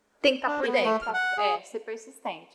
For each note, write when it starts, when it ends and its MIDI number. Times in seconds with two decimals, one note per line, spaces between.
0.47 0.60 62
0.67 0.83 59
0.84 0.96 57
1.02 1.10 89
1.13 1.37 78
1.38 1.55 68